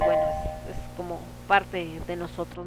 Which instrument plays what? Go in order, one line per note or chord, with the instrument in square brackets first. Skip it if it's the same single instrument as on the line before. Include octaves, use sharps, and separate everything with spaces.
[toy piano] D#5 F5 G5 C6